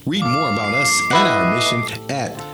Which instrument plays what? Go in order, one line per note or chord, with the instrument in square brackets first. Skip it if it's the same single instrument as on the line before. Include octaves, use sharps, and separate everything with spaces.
[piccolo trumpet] F5 [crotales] D6
[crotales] C7
[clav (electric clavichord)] E4 B4 F#5 [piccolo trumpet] D#5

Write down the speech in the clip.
Read more about us and our mission at